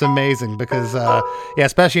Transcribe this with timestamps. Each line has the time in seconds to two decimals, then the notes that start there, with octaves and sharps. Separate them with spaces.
0.03 F#5 B5
0.71 G4 D5 A#5
1.06 A#4 B4 G#5 B5 D#6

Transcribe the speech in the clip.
amazing because uh, yeah, especially